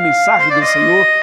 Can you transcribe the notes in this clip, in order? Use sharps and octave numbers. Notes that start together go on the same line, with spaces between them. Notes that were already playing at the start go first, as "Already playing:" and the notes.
Already playing: F5
C5
D5
D#5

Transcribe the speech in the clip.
mensagem do Senhor